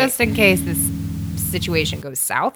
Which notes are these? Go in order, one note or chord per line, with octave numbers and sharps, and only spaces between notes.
G1 E2 G#2 C#4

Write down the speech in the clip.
just in case this situation goes south.